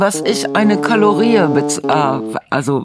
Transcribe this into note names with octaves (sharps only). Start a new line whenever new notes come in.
D#3
C3
C#3
C#3
D3
D#3
D3
C#3
A2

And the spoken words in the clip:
was ich eine Kalorie, äh, also